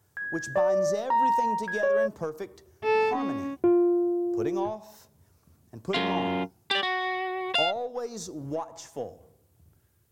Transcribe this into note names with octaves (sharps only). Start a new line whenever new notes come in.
G#6
D5
A#5
G#6
C#5
A4
C#4
F4
F#2 F4
G4 D5
F#4
F5